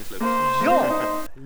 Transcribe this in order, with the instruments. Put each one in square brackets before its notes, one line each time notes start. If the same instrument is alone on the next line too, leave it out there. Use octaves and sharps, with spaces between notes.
[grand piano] A#3 [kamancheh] C5
[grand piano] A#3
C4
D4
D#4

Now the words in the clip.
i slutet. Ja,